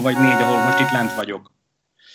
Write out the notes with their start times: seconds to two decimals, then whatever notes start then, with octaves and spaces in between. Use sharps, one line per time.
0.05 G#5
0.15 C#4 F#4 F#5 A#5
1.01 C#4 F#4